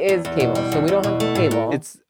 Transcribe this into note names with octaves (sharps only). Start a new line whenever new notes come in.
E2
E2
B2
G3
E2
E2
B2
A3
A2
A2